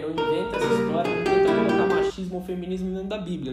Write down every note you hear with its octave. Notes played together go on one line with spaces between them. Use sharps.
E2 A#4
B4
C#3 G3 A#3 A#4
E2 G#4
G4
C#3 G3 A#3 E4
G4
G4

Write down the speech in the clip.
Não inventa essa história, não tenta colocar machismo ou feminismo dentro da Bíblia.